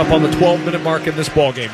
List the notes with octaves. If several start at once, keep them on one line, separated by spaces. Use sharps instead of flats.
G1 D#3 E3 F#3